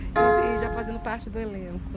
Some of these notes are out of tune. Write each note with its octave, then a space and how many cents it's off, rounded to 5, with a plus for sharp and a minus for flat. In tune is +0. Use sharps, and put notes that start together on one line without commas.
F4 +0 G#4 +40 F5 +0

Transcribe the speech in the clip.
e, e já fazendo parte do elenco.